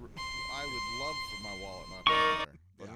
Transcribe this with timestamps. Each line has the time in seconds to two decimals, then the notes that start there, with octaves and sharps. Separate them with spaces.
0.17 C6
2.07 D#4 A#4 D5 C#6